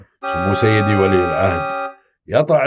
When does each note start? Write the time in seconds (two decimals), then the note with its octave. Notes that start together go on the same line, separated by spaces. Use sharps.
0.23 C#4 G4 D#6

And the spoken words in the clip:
سمو سيدي ولي العهد يطلع